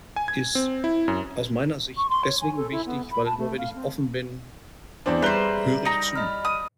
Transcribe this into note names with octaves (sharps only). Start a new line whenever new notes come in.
G#5
G#6
C4
E4
F#2
C#6
C6
C#5
G#5
A4
E4
B3
B5
A5
A3
F5
C4
E2 C4 D4
G3 G#4 B4 C5 E5 A#5 G7
D#4 A#5
D#5 B5 F6
D#6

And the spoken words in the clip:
ist aus meiner Sicht deswegen wichtig, weil nur wenn ich offen bin, höre ich zu